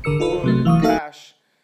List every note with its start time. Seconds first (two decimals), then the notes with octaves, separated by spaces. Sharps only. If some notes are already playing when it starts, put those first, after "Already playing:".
0.04 G#1 D3 A#4 E6 C#7
0.20 D#4 F4 A4 B4
0.44 C3 F#3 A3
0.65 E3 F5 C#6 D#6
0.82 A#3 D#4 F#4 A4 E5 F5